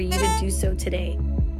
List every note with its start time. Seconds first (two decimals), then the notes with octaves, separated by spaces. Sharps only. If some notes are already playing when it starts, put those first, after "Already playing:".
0.12 F#4
0.17 C5
0.22 A4